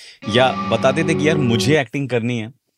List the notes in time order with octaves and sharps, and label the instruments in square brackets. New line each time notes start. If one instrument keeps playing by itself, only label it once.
[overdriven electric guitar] G2 C#4 [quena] D6
[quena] F#4